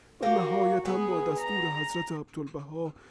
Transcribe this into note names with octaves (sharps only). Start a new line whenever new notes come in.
A#3 F#4 G4
B3 G#4
A#5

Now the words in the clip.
و نهایتا با دستور حضرت عبدالبها